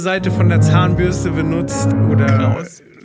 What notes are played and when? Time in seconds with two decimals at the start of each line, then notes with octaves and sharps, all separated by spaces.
0.18 A1 G#2 F#3
0.56 D#3
0.93 C#2 C#3
1.31 C4
1.69 A1 G#2 C#4
2.07 C4